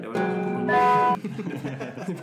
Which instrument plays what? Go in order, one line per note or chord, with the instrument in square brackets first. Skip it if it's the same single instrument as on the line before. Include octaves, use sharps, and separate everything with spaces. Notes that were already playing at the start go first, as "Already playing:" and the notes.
[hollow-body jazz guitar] F#3 G#3 [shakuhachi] G5
[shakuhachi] G#4 [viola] B4 [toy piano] D#5 F#5